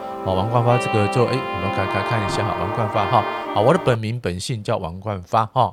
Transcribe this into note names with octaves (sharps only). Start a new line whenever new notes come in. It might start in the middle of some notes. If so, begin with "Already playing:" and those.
Already playing: A2 G3 C4
G4
F4
A#2 A3 D#4 G4
F4
D4